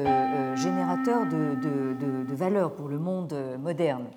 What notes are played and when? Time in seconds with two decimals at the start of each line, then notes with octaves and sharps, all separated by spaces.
0.05 C4 G5